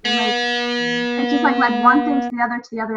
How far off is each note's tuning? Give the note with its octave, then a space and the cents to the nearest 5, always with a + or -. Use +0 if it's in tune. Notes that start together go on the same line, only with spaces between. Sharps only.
B3 -40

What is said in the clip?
And like mm-hmm. it just like led one thing to the other to the other.